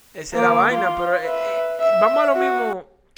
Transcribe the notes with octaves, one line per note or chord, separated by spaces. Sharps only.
A#3 D6
F4
B4 E5
E5
F#4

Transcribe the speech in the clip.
Esa es la vaina, pero eh, eh, vamos a lo mismo